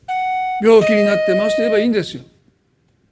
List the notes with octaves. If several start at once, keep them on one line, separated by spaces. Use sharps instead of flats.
F#5
D#5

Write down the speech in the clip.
病気になってますと言えばいいんですよ。